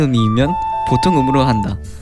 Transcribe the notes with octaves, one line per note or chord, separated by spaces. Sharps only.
D6
A5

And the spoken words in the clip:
음이면 보통 음으로 한다.